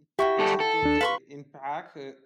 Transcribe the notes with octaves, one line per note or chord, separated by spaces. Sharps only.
E4 F#4 G4 G5 C#6
G3 A4
A4
D#2 D4
B4 F5 C6 C#6